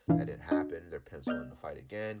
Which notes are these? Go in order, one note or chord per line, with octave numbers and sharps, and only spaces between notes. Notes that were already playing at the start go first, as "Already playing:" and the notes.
C2 G2 A#2 E3 D4 F5
D4 F#4 D#5
B3 D5 D#5 F6 G6